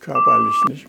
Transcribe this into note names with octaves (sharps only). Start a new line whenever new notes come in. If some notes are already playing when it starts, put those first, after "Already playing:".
D6